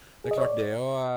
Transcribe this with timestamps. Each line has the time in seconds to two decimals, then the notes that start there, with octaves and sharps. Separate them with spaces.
0.24 G#4
0.31 D#5
0.38 C#5
0.44 D5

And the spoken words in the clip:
det er klart, det å,